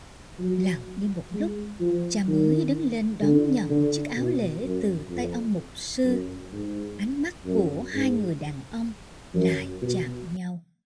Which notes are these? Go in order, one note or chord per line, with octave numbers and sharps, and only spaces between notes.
F#3
G#3
F3
D#3
D3
D3
B2
F#2
F2
F#2
G#2
F#2
G#2
F#2
B2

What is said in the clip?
Lặng đi một lúc, cha mới đứng lên đón nhận chiếc áo lễ từ tay ông mục sư. Ánh mắt của hai người đàn ông lại chạm nhau,